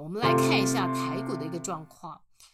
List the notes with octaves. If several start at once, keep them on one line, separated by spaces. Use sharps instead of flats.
C3 A3 F4